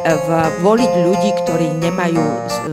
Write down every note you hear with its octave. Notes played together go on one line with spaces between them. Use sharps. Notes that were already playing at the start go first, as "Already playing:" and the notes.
Already playing: F3
C#4
G#3
F3
F3
B3
F#3
A#2
D4